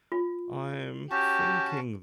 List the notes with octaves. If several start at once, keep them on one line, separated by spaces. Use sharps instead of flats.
F4
C#4 F#4 G4 A5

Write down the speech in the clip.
I'm thinking